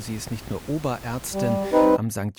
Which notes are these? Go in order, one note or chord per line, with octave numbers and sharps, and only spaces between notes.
G3
C4 D#4 B4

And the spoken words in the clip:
Sie ist nicht nur Oberärztin am St.